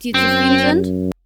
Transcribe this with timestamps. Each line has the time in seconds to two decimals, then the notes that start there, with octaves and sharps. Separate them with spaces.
0.14 F#2 C4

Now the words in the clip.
die zufrieden sind.